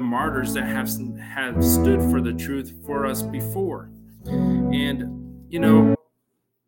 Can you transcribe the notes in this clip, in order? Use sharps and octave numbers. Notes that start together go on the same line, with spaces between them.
A1 A2 A3 C#4
E2 E3 B3
A1 A2 A3
C#2 C#3 F#3 B3
A2 A3 C#4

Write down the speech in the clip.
martyrs that have, have stood for the truth for us before. And, you know,